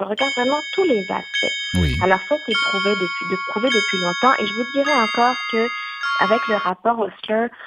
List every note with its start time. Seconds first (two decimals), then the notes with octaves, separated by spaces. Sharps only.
0.18 G#6 C#7 G7
1.34 G#6 C#7 G7
2.51 C#6 F6 G#6 C#7 G7
3.67 G#6 C#7 G7
4.85 D#6 G#6 C7
6.01 C#6 F6 G#6